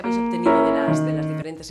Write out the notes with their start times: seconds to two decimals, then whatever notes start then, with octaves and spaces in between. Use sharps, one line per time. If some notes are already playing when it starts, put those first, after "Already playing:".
0.04 A#3
0.46 C#4 E4 A#4
0.88 D#3